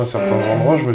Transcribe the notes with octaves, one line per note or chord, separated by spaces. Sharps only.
G3 D4 G4 G#4 D5
C5 D#5 E5
D#3
D#4